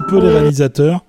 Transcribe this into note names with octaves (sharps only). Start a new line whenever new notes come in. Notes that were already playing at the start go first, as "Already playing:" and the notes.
Already playing: E6
A3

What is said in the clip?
peu les réalisateurs